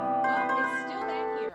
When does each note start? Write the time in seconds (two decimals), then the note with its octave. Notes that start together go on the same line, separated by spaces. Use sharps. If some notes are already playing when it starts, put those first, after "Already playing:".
Already playing: C3 E3 G3 B3
0.24 C5
0.36 B4
0.49 C5
0.64 B4
1.01 A4